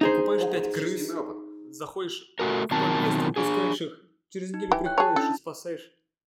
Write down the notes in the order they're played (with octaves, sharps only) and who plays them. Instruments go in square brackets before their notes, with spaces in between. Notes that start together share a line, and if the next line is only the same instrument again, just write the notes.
[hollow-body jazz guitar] D#4 G#4 C5
[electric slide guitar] A3 F#4 A#4
B2 D#3 F#3 C4 A#4 A5
D4 G#4
[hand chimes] D#4
[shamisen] E3 G4
[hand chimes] C#5 G5 F#6
[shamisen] G#4 C#5 [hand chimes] A5
[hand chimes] C#4 D4 E4 [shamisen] A4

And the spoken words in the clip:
э, покупаешь опыт, пять крыс. жизненный опыт. Заходишь в подъезд, выпускаешь их, через неделю приходишь и спасаешь